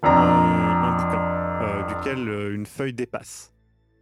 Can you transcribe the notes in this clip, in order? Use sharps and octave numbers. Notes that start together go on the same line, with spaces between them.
F1 F2 D4 A#5